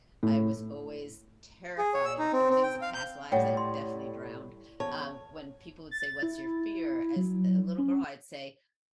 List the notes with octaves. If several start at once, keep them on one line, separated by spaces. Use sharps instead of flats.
A2
G#4
C#5
E6
D#4
C4
C4
G5
F5
G6
A2 G3 C#5 F#5 G5
C6
E2 C#5 A5
A6
E4
F#3
C#4